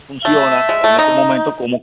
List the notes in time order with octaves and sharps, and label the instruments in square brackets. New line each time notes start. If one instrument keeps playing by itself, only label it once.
[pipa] A3 [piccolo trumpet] E5
[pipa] G#3
A3
D#4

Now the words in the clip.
funciona en este momento como